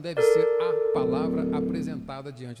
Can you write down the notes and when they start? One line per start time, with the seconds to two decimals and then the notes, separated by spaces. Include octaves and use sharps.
0.17 A4 A#4 D5
0.96 D1